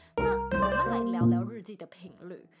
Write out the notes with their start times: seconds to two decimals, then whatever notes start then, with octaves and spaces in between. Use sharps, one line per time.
0.18 C2 A#4
0.52 C2 C5
0.62 D5
0.72 C5
0.86 A#3
1.21 A#2